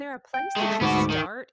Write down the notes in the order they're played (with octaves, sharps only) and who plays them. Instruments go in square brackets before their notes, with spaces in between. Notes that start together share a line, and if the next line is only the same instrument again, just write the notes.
[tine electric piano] G5
[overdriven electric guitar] G#3 A3
[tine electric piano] D2 G#2 D6 [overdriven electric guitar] B3 F#4
[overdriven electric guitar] D#3